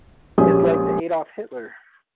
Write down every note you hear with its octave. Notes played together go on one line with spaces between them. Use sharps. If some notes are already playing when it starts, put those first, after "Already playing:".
A#1 G#3 C#4 G4 G#5 D#6